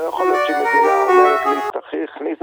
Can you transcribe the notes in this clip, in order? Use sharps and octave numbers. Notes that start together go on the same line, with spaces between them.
F#4
D5
F#5
A#4
G4
F#4
E5
G#4